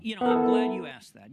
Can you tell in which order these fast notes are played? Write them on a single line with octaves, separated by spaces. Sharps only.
B3 A#4 A4 E4